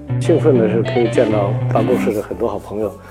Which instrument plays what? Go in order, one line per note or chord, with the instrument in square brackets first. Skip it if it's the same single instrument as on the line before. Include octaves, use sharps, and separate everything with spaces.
[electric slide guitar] B2
B2 D5
B2
F#3
B2
B2 E5
F#5
B2
D5
D4 E5
B2 C5
B2
B2
C4 D4
G3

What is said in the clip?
兴奋的是可以见到办公室的很多好朋友，